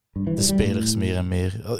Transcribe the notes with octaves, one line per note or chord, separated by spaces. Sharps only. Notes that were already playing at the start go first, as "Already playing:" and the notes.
G2
E3
G3
G3
A2